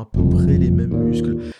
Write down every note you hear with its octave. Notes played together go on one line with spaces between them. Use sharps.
F#1 C2 F2
D#2 A#2